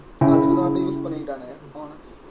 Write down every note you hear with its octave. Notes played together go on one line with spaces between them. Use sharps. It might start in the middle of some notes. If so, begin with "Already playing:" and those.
C#3 E4